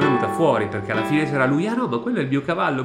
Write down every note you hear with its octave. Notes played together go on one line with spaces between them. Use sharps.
G3 E4 F#4 A4
G3 E4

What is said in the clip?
venuta fuori perché alla fine c'era lui, ah no, ma quello è il mio cavallo,